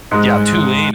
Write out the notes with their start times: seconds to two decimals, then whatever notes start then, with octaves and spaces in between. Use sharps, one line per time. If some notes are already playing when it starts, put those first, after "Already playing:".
0.11 G#2 G#3